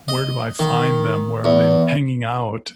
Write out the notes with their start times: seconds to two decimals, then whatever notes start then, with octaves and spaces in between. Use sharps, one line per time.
0.08 D#5
0.59 D#3
1.44 E2